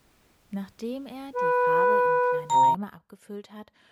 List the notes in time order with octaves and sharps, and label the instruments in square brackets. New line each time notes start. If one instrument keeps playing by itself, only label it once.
[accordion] B4
[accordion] C3 [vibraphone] A#5